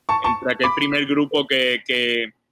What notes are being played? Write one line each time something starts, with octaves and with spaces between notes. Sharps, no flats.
A5 C#6
A5 C#6
B5 D6